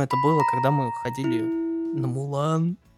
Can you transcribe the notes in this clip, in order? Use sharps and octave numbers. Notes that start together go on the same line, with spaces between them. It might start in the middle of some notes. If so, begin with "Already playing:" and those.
B5
A#5
E4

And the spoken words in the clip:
это было, когда мы ходили на Мулан.